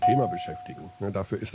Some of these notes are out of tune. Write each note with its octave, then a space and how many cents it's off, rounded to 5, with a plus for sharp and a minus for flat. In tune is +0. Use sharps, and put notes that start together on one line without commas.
F#5 -35